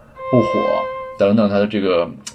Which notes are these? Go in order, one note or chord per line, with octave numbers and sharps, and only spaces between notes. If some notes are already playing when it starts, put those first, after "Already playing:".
C5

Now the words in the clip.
不火等等，它的这个